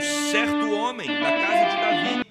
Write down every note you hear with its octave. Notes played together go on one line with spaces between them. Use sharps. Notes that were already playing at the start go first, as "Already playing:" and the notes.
Already playing: D4
D4
E4
E4
F4
G4
F4
D4
B3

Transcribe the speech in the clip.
certo homem da casa de Davi,